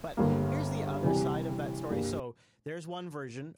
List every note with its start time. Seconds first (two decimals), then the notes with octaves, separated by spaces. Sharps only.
0.17 G1 G2 G3 A#3
1.04 C3 E3 G3
1.90 G2 G3 A#3